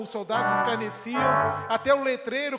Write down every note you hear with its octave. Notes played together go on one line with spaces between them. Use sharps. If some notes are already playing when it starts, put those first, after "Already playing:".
B2 G3 D4
G2 D3 A3 C#4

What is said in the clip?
os soldados escarneciam, até o letreiro